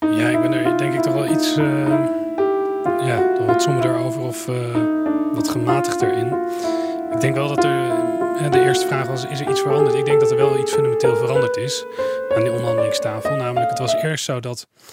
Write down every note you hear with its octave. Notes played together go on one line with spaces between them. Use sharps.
D#4
E4
F4
E4
D#4
D#4
D#4
E4
G4
F4
F#4
F4
E4
D#4
D4
D#4
F4
F#4
F4
E4
E4
F4
E4
F4
F#4
G4
A4
G#4
A4
G#4
A4
A#4
B4
C5
C#5
C#5
D5
D#5
F5
E5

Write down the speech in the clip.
Ja, ik ben er denk ik toch wel iets, uh, ja, toch wat somberder over of uh, wat gematigder in. Ik denk wel dat er. De eerste vraag was: is er iets veranderd? Ik denk dat er wel iets fundamenteel veranderd is aan die onderhandelingstafel. Namelijk, het was eerst zo dat